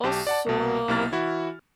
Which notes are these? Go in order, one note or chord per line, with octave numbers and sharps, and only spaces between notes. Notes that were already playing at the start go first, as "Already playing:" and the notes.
B1 G4 A5
D5 F#5 A5
C2 B2
B1 C3 A#3 E4 F6 A6
E3 E4 F#4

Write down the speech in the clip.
Og så